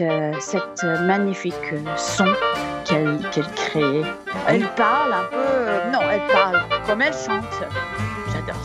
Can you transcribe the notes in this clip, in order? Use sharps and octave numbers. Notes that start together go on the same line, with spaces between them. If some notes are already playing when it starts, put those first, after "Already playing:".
C3 A#4 D5
G4 C5
G3 A#3 D4
A#4 D5
A#2 C5 F5
G3 A#3 D4
D3
F3 A#3 D4
D3 F5
D5
C5
A#4 D5
F3 D4
C3 A#4 D5
F4 A#4
F3 D4 G4
F4
A#2 G4
A#4 D5
G3 D4
F4 A#4
C3 G4
F4 A#4
F3 C4 G4
A#4 D5
C3
A#3 D4
F3
D4
C5
D3 A#4 D5
C5 F5
G3 C4 A#4 D5
G4 C5
C3
G4
A#3 D4
G4
F3 G4 C5
G4